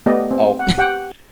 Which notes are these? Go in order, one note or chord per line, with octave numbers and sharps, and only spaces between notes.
A3 B3 G4 D5 D#5
C4
F#5
G4 F#5 G5